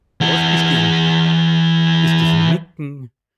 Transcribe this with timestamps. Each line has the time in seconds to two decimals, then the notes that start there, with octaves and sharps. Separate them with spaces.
0.21 E3 F#5